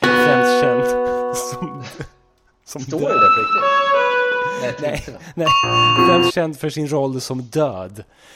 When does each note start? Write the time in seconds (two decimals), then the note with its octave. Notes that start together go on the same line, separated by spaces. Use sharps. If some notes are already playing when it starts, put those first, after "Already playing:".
0.04 B3 F#4
3.11 E6
3.61 C#5
3.97 B4
5.46 C#6 F7
5.63 A#1
5.96 F2 B2 F3 C#6